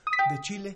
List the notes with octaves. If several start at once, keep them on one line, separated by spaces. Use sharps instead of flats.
D#6
B6
G5